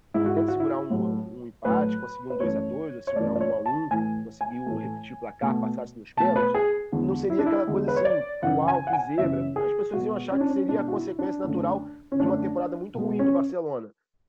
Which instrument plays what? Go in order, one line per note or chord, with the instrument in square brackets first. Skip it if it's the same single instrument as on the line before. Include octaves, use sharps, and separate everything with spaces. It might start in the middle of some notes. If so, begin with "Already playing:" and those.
[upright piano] G#2 G#3 E4
F#4
E4
F#4
E4
A2 F#3 A3
A2 F#3 A3 B4
B4
F#2 E3 A3 C#5
C#5
F#2 E3 A3 D5
D5
C#5
A5
A2 E3 A3 G#5
G#5
A2 E3 A3
B2 A3
B2 A3 A5
B4
G#4
E2 D3 G#3
E4
D4
E4
E2 D3 G#3
B4
C#5
D5
F#2 C#3 E3 F#5
G#5
F#5
G#5
F#2 C#3 E3 E5
G#4
B2 G#3 F#4
C#4
D4
C#4
B2 G#3 D4
F#4
E4
D4
F#2 D3 A3
C#4
F#2 D3 A3 D4
B2 G#3
C#4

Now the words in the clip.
até de segurar um, um empate, conseguir um 2 a 2 ou segurar um 1 a 1 conseguiu repetir o placar, passasse nos pênaltis, não seria aquela coisa assim, uau, que zebra. As pessoas iam achar que seria a consequência natural de uma temporada muito ruim do Barcelona.